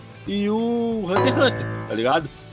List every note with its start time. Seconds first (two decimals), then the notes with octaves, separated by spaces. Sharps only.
1.16 A1 F#3 B4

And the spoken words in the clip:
e o Hunter x Hunter, tá ligado?